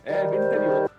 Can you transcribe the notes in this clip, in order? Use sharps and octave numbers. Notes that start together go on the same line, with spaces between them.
D#3 G3
C5
D#3 G3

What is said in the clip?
É, bem interior.